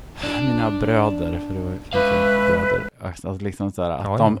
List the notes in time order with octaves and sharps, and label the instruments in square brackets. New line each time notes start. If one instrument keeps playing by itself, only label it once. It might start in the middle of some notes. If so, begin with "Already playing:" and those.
[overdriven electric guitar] D4
[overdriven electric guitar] G#3 F5 [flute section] B4 E5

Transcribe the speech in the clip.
mina bröder, för det var ju framförallt bröder, alltså liksom så här, att, Ja, de,